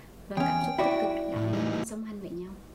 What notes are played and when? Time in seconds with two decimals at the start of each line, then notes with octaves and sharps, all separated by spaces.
0.37 E2 C#4 G5
0.79 E4 F#4 D5
1.36 A2
1.53 E3 G3 D#4